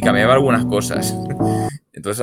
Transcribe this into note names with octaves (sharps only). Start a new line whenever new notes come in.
E1 E2 B2 F#3
E1 E2 B2 F#3
A1 A2 F#3
A1 A2 F#3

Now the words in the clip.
cambiaba algunas cosas. Entonces